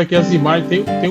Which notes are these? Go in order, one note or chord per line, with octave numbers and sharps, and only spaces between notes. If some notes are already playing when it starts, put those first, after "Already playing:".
D3 G3 C4
D3 G3 C4 D5 F5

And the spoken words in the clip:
aqui as imagens, tem, tem